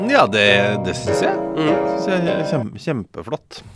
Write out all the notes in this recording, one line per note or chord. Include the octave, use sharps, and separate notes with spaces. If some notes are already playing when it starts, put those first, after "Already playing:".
Already playing: B2 G3 A#3
B2 G3 A#3
C#3 E3 G3 A#3
C#3 E3 G3 A#3
D#3 G3 C4